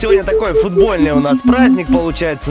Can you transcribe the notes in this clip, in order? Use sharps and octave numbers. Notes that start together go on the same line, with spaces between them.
G4
A4
A4
G4
D4
C4
C4
B3
B3
C4
C4